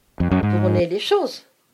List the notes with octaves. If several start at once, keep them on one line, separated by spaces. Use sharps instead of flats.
F2
F#2
G#2